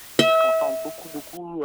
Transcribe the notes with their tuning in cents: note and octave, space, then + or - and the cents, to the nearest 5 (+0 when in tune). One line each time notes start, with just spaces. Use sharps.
E5 -30